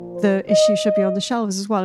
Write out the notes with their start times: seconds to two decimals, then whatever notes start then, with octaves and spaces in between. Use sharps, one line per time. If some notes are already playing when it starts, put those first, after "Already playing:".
Already playing: A#2 F3
0.12 C5
0.48 D#5
0.85 D#5